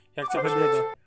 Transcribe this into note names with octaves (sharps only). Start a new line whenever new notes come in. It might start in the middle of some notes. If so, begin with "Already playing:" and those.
D6
F#5
C5
A4